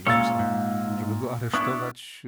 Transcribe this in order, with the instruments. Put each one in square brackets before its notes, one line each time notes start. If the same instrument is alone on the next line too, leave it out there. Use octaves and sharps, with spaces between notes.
[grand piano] A#2 E6 A6 [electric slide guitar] G#3 C#4 C#5
[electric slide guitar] G#2
[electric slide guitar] B3 D4 E4 [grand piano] C#6